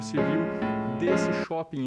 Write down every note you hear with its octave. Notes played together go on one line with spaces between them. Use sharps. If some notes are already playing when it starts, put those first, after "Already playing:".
Already playing: A2
F3 G#3 C#4
A2
F3 G#3 C#4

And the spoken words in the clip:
civil desse shopping